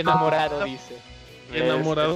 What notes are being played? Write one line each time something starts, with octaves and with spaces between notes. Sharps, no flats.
F#5 A#5 C#6 D#6 E6 F#6